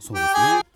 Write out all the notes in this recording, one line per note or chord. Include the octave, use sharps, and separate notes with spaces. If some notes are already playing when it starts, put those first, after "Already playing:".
G4 G5
G#4 G#5